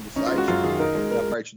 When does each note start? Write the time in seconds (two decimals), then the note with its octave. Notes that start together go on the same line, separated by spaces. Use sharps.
0.16 C#4 D#4
0.26 F4
0.32 G#3
0.38 F#4
0.48 F#2 F4
0.64 D#3 G#4
0.79 D#4 A#4
0.95 G#3
1.11 A#4